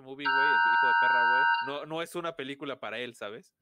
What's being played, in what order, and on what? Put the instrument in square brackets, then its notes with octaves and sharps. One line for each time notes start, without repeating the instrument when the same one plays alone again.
[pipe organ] A#5 E6 F#6 G6